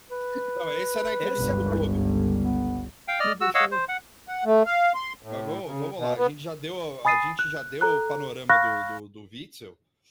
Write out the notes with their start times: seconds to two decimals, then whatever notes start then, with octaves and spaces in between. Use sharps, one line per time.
0.10 B4
1.37 G1 C#2
2.42 B3
3.08 F5 G5
3.20 D5 D#5 F6
3.41 F#4 E6
3.55 C#5 D#5 F5 F#5 E6
3.71 C5
3.89 F#5
4.28 F#5
4.45 A3
4.66 F5
4.95 C6
5.22 A2
5.65 C#3
5.98 B2
6.17 B3
7.05 G#5 B5 D#6 A6 C7 D#7
7.39 F#6
7.81 A4 A#5 F#6
8.49 F5 B5 C#6 F6 F#6 A#6